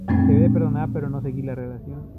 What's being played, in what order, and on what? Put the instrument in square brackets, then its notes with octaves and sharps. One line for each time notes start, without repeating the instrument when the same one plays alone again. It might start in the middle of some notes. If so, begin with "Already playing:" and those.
[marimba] F#2 A#2 G#3 A3 C4 D4